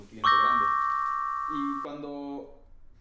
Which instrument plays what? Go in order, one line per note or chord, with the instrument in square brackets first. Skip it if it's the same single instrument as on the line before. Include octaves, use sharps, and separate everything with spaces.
[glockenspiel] C#6 D6 E6 G6 A#6